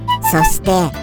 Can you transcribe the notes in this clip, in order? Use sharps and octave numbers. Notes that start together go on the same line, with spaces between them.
B5
A5
A5